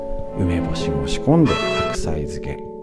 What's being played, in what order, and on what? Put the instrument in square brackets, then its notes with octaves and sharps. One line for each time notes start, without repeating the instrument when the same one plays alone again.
[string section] E3 A3 C4
[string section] B2 [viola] A3 E5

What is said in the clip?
梅干しも仕込んで白菜漬け。